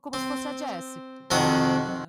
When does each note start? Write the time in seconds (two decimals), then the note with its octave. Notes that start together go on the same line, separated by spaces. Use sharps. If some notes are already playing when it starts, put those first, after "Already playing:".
0.13 C4
1.31 F2 C3 D#3 F#4 D#6